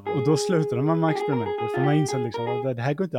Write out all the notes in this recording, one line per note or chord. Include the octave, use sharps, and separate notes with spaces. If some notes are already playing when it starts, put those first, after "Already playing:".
G#4
G#4
G4
G#4
A#4
G#4
G#4
F4
G4
G#4
A#4
G#4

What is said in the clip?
Och då slutade man med experimentet, för man insåg liksom att det här går inte